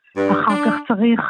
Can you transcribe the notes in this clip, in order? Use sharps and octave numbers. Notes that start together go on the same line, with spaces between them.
G2
D4